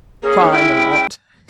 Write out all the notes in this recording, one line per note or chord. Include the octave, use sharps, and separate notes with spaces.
A#3 C#4 G#4
D#2 C#4
G#3 C#4 E4 G5
G5